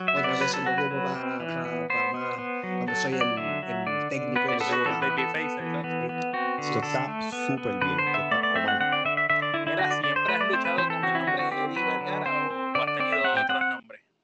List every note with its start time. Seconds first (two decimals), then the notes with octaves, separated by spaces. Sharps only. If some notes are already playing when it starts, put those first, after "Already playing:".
Already playing: F#3
0.08 E5
0.17 B3
0.24 D5
0.41 F#3 B4
0.54 A4
0.66 F#3 F#4
0.78 B4
0.91 F#3
1.15 C4
1.40 E3
1.65 B3
1.90 B3 C5
2.14 B3
2.38 B3
2.63 F#3
2.88 F#3 A4
3.12 F#3
3.21 D5
3.37 D3 E5
3.63 F#3
3.86 D3 D5
4.11 D3
4.36 B3 B4
4.48 D5
4.60 B3 A4
4.73 F#4
4.86 E3 A4
5.02 B4
5.10 B3
5.18 A4
5.35 B3
5.60 E3
5.84 B3
6.09 B3
6.33 C4 F#4
6.58 D3
6.83 D3 A4
7.08 A3
7.32 B3
7.58 B3
7.82 D3 B4
7.98 C5
8.07 B3
8.14 E5
8.31 A3 D5
8.43 D5
8.56 C4 E5
8.68 F#5
8.80 D3 F#5
8.92 D5
9.05 D3 E5
9.17 E5
9.30 D3 E5
9.42 D5
9.54 D3 E4
9.67 E4
9.79 D3 F#4
9.91 D5
10.04 D3 D5
10.16 C5
10.28 A3 B4
10.41 D5
10.53 C4 C5
10.65 B4
10.78 E3 C5
10.90 A4
11.02 C4 F#4
11.15 E4
11.27 D3 F#4
11.39 F#4
11.52 C4 G4
11.76 F#3 B4
12.01 D3
12.26 C4 C5
12.51 C4
12.75 D3 D5
12.87 D5
12.99 C4 D5
13.12 E5
13.24 C4 F#5
13.37 G5
13.49 C4 F#5
13.61 F#5